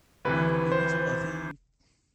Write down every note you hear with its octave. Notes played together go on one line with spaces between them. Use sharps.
D2 C3 E3 B4
C5